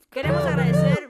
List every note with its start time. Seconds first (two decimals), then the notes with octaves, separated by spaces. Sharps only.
0.23 E2 D3 F3 G4
0.39 A#4
0.57 C#5
0.67 D5
0.79 A#4